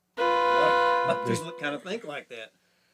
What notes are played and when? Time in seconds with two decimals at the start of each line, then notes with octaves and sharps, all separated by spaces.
0.17 F4 B4